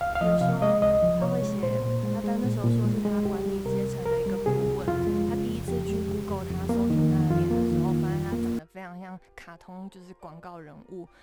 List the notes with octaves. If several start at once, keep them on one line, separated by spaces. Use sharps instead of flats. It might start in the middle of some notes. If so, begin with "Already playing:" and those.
C#2 F5
F5
F3 D#5
C3 F5
G#3 D#5
C#2 D#5
F3
C3 C#5
G#3
A#2 C5
A#2
G#3
G#3
A#2
A#2
G#3
G#3
C2 G4
G3
C3 A#4
C2
C2 A#4
G3
C3 G#4
C2
F2 F4
G#3
C#3
F2
F2 G4
G#3
C#3
F2
F2
A#3
D#3
F2
F2 F4
A#3
D#3
F2
F2
A#3